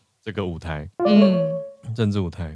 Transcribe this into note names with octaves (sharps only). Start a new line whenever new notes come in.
F4
D5
G#3
A3
C#5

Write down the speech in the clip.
这个舞台，嗯，政治舞台。